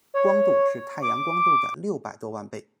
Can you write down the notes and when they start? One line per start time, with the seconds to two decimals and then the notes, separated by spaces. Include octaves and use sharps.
0.14 C#5
1.02 D6